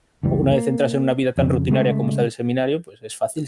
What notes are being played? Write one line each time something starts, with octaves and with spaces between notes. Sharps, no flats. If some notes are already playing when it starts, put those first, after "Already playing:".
F#1 C#2 E3 G3
A#3
F2 C#3
C#3 G#3 A3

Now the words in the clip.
Una vez entras en una vida tan rutinaria como es el seminario, pues es fácil